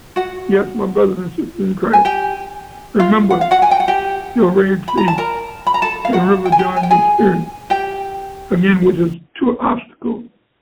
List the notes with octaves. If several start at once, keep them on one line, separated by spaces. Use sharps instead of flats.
F#4 F#5
G#5
G4 G5
F4 F5
F#5
F5
F#4 F#5
G#5
G5
F#5
G4 G5
B5
A#5
A5
A#4 A#5
B5
A#5
A4 A5
F5
F#4 F#5
G5
G#5
G4 G5
G#5
G5
G#4 G#5
G4 G5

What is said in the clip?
Yes, my brothers and sisters in Christ, remember your Red Sea and River Jordan experience, again, which is two obstacles